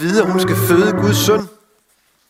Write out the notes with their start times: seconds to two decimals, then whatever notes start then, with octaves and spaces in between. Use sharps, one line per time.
0.10 E4
0.18 F#3
0.27 F#4
0.45 A2 G4
0.62 F#4
0.71 F#3
0.81 E4
0.97 A2 D4
1.15 D4
1.24 F#3